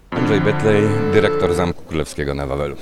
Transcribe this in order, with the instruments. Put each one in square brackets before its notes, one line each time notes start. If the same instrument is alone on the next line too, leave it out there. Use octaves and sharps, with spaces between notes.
[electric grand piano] F2 D3
[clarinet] A4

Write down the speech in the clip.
Andrzej Betlej, dyrektor Zamku Królewskiego na Wawelu.